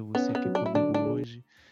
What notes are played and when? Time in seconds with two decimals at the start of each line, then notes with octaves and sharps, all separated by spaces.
0.15 B3 C#4
0.35 B3
0.45 F#3
0.55 D4
0.66 E4
0.74 D3 D4
0.94 D4
1.05 G#4